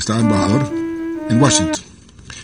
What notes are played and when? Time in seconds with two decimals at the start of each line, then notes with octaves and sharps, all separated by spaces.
0.20 D4
0.69 E4
1.19 D#4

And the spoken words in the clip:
estaba embajador en Washington,